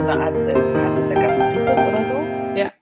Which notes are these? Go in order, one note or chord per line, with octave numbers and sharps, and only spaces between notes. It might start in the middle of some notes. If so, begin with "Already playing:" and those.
Already playing: F2 D#3 A#4
C3
A#3
C3 C5
D#3
C3
G3 G5
F5
C3 G5
A#3
F5
C3 G5